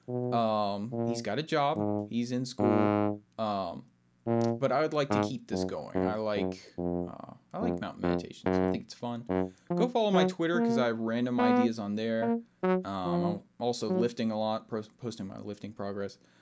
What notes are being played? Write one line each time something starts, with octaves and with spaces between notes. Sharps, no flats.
B2
A#2
G#2
G#2
A#2
G#2
F#2
F#2
F#2
F2
F2
F2
F#2
F#2
F3
F#3
A#3
B3
A#3
F#3
F3
F#3